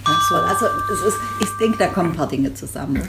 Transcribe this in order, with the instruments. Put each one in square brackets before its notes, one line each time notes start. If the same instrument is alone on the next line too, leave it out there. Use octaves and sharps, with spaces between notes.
[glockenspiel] D6 G6